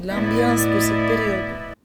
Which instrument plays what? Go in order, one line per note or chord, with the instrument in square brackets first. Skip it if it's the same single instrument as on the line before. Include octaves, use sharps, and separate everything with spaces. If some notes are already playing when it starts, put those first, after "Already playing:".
[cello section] A2 B3 E4 D5 D#5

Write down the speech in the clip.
l'ambiance de cette période.